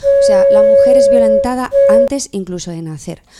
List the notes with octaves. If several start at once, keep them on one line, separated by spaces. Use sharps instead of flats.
C#5
C#5